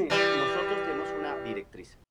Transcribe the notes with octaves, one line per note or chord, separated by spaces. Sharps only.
E3 G3